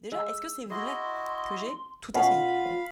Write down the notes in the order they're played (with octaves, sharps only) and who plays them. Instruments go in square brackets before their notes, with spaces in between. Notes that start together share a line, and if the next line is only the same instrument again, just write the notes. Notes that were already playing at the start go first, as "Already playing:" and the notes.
[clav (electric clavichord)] G#3 [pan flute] E6
[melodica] E4 F#4 D#5 [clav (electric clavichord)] G#4 [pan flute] C6
[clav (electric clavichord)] B2 C#4 A4 [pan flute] F4 [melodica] F5 B5 [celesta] F#5